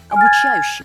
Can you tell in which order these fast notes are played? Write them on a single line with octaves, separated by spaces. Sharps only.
G#5 F6 A6 G#6